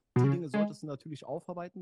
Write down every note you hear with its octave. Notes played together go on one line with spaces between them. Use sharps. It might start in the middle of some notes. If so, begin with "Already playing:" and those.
B2
C#3
G#3